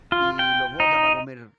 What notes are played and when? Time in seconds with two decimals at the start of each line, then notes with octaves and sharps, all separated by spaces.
0.12 F4
0.39 G5
0.80 D#4